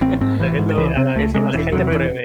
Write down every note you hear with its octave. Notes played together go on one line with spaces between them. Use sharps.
A1 C4
G#2 C4
A1 E3
G#2
C#2 E3
C3 C4
C#2 A3
C3 G#3
E1 E3
E2 C3 F#3
E1 E3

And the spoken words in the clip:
La gente, que, la gente pruebe.